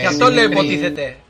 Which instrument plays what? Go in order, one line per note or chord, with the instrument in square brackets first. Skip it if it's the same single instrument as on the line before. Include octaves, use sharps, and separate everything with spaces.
[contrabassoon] D3